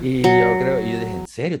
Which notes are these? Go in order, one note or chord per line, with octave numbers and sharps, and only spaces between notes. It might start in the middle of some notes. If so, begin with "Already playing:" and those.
F#3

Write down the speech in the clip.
Y yo creo, y yo dije, ¿en serio?